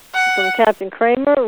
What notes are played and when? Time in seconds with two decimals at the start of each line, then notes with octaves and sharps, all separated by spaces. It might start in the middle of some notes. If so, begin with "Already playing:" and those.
0.15 F#5